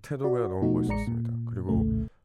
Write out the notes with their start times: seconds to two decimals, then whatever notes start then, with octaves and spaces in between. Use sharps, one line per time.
0.24 F#4 D5
0.62 B2 F3 A3 D#4 F#4
0.88 A1 G#3 D5 A#5 C#7
1.07 A#2
1.69 A#1 D#2 A2 C#3 A3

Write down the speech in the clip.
태도가 너무 멋있었습니다. 그리고